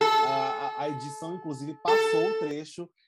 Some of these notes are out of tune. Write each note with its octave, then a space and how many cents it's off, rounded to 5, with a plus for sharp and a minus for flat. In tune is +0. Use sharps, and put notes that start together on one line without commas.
A4 -25
A4 +10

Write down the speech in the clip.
A, a- edição, inclusive, passou o trecho